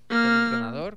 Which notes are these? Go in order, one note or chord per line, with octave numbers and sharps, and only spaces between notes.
A#3 F6